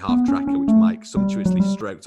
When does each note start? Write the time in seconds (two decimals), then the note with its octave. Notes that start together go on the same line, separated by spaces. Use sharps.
0.09 B3
0.28 C#4
0.47 C#4
0.68 A3
1.17 G3
1.45 F#3
1.60 G3